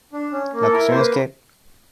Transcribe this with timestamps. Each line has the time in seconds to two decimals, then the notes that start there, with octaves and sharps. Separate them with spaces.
0.13 D4
0.32 C#4
0.53 A#3
0.61 A4
0.72 E4 A#4
0.91 A#3 C5
0.99 B4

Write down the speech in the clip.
La cuestión es que